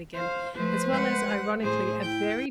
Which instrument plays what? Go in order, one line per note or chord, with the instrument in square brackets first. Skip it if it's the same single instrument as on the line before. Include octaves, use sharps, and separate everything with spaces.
[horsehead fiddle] C5 F5
[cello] F3 A3 [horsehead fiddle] B4 C5
[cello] G#3 F#5
[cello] A2 [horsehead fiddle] G#4 C5
[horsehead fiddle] E4 [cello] G5